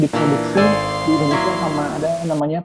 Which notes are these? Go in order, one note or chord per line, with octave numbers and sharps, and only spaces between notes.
A#2 E3 A#3 D4
G#1 A4 C5 D5 F5 G#5 C6 A6
F#3 A#3 E4